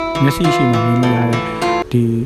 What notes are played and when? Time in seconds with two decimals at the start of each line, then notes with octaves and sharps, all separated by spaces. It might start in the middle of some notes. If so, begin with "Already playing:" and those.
Already playing: E4
0.15 E3
0.44 E3 F4
0.73 E3
1.03 A2
1.33 E3
1.61 A2 F4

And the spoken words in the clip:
မျက်စိရှိမှမြင်လို့ရတဲ့ဒီ